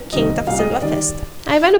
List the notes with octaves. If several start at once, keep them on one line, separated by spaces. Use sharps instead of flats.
C2 C3 D#3 G3 D#5
C2 A#2 G3 F5
D#5
D#5
D#3 G3 D5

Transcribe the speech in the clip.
quem tá fazendo a festa. Aí vai no